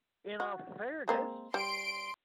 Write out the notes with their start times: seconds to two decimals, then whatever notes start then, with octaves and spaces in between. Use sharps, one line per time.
0.40 F#4
1.08 G#3 A#3 C4
1.54 G3 C6 D7